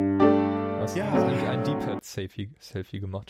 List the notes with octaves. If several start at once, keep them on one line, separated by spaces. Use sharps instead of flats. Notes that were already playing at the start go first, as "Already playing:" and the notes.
Already playing: G2
A3 D4 G4 D5
A2 F#3 C4